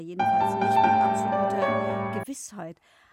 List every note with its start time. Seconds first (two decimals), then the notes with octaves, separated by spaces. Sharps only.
0.19 A2 G5
0.40 G3 A5
0.61 A2 G5
0.76 A5
0.83 A2 G5
1.04 G3
1.26 G3
1.32 D5
1.48 G3
1.62 C#5
1.68 A2
1.90 G3